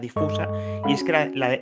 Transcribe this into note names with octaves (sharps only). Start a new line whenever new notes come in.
G2 G#3 A4 D#5 C#6
G#3 C#4 A4 F5 F#5 B5
C#4 F#4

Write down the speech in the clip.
difusa, y es que la, la-